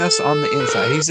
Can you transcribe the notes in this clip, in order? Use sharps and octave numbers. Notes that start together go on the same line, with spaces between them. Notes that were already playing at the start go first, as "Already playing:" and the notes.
Already playing: A4
B4
A#4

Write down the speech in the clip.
us on the inside. He's